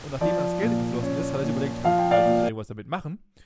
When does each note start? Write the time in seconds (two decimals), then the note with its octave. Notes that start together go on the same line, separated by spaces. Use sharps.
0.21 F3 D5
0.62 A#2
1.03 C#4
1.43 A#2
1.84 F3 F5
1.98 G5
2.11 D5 F5
2.26 A#2